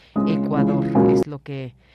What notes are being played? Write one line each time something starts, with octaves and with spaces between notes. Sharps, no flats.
C#2 C#3 G#3 C#4 D#6
C#2 C#3 E3
C#2 B2 F#3 A#3 C#4 G#5